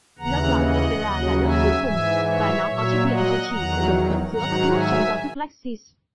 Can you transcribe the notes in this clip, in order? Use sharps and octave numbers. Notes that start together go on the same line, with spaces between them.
D#2 C#3 E3 F#5 A#5
D#5 F#5
D#2 C#3 F#3
E5 G#5
G#2 E3 E5 G#5
C#5 E5
A#2 F#3 C#5 E5
D#5 F#5
E2 D#3 F#3 F#5 A#5
G#2 D#3 F#3 F#5 A#5
E5 G#5